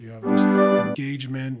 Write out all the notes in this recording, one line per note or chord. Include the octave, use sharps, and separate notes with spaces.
G3 B3 D4
D5